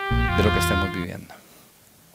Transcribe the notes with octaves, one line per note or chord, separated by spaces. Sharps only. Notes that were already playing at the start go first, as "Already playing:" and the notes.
Already playing: G4
A#1 A#2
F2 F4
E2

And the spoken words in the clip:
de lo que estemos viviendo.